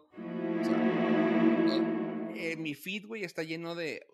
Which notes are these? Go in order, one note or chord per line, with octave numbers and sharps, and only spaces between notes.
F3 A3 A#3 D#4 E4 F#4